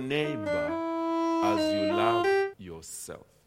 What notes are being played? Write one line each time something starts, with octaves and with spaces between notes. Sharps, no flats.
D#4
D4
E4
D#4
F4
G4